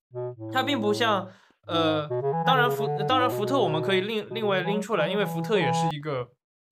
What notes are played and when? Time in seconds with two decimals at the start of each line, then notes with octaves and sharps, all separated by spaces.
0.13 B2
0.35 A2
1.66 G#2
2.10 B2
2.22 C#3
2.33 E3
2.44 E3
2.54 D3
2.65 C#3
2.77 C#3
2.87 D3
2.99 D3
3.10 G#2
3.21 A2
3.32 B2
3.42 B2
4.30 B2
4.40 B2
4.51 D3
4.63 E3
4.73 F#3
4.95 E3
5.06 F#3
5.18 E3
5.55 F#3
5.60 E3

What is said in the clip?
他并不像呃，当然福当然福特我们可以另另外拎出来，因为福特也是一个